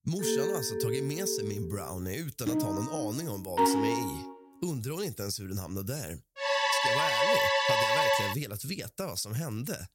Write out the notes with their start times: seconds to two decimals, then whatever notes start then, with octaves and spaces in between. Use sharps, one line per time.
0.19 A#3 G4 A4
2.47 D#4
3.57 C#4 F#4 A#4 A#5
6.35 C#5 A5 B5